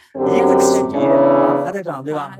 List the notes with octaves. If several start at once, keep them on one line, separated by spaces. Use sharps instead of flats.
F#2 D3 C4 G4
E2 C#3 C#4 D4 E4